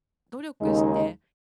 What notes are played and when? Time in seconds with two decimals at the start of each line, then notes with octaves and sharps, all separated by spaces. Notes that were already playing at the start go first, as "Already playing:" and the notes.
0.61 D#2 C#3 G#3 D#4